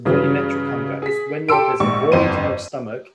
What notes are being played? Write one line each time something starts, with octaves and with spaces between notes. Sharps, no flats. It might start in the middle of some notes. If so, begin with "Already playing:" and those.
G2 C#3 E3 F#3
G#4 B6
G4 A4 C6 E6 D7
A#1 G#2 C#6
G1 F2 C5 D#7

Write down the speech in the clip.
volumetric hunger. It's when you're there's a void in your stomach,